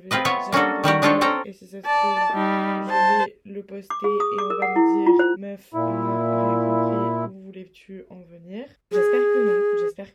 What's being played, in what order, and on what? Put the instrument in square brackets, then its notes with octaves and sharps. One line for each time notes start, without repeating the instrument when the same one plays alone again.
[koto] C4 F4 B4 D#5
B3 F4 C#5 E5
A#3 C#4 D4 F#4 A4
D#3 G3 F#4 G4
G#3 D4 F4 A4 C5 C#5
C4 C#4 A4 A#5
[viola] D5 A5
G3 D#4
C5 A5
[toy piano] D6
G#4
D#6
D6
A#4
F#5
E4
F4
C5
[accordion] A#2 E4
[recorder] G#4